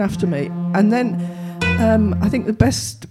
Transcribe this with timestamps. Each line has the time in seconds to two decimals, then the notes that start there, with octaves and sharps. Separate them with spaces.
0.11 F3
1.61 F2 B4